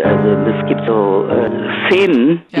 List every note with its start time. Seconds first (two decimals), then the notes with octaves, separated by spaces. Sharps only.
0.04 G2 D3 G#3 D4
1.29 A#2 G#3 D#4 G4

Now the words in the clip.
Also es gibt so äh, Szenen, Ja.